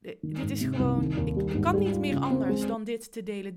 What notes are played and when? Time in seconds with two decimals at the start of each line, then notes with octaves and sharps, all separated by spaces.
0.23 D#3
0.42 G#2
0.61 C3
0.79 C2
0.98 D#3
1.17 D#2
1.36 G3
1.55 G#2
1.74 G3
1.92 F4
2.12 C#3
2.30 C4
2.49 G#3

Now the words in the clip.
dit is gewoon, ik, ik kan niet meer anders dan dit te delen.